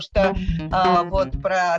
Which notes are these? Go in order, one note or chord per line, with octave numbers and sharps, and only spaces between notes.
F#3
G3
F#3
E3
D#3
E3
F#3
F3
C#3
C3
C#3